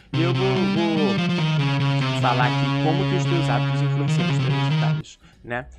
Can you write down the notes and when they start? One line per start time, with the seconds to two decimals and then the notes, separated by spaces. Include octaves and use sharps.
0.14 C3
0.34 C3
0.55 G3
0.76 G#3
0.97 G3
1.18 F3
1.29 F3
1.38 D#3
1.59 C#3
1.80 C#3
2.01 C3
2.22 C3
2.42 C#3
3.25 C#3
4.08 D#3
4.18 F3
4.29 C#3
4.39 C3
4.49 C#3
4.70 D#3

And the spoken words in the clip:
E eu vou, vou falar aqui como que os teus hábitos influenciam nos teus resultados, né?